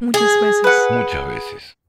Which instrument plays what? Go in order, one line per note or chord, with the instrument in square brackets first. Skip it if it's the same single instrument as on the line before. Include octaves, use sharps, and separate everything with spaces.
[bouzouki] G#4
[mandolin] B4 F#5